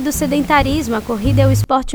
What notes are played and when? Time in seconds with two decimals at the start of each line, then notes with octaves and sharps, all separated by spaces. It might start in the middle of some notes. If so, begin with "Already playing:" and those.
0.14 F3 G3
0.57 G2 B3
0.70 D#2
1.25 G#1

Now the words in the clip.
do sedentarismo, a corrida é o esporte